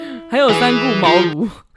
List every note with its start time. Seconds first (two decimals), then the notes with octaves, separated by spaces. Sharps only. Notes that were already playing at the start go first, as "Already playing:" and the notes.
Already playing: E4
0.50 E3 G#4
1.05 F3